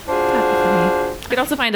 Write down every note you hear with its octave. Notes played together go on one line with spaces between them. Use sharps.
D4 F4 F#4 G#4 C5